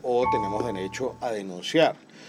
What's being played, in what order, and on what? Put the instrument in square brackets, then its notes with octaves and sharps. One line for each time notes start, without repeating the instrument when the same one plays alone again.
[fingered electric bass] D#1 [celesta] A5 C#6 C#7